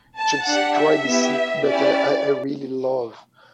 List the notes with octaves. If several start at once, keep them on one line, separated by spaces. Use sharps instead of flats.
A5
D4 G4 F#5
E5
B3 E4 G4
C#4 E4 G4 D5